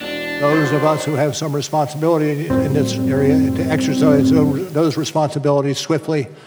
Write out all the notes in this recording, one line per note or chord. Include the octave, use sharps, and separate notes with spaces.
E1 D4
F#2 C5
F#2 A2 G3 C4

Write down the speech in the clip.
those of us who have some responsibility in this area to exercise those responsibilities swiftly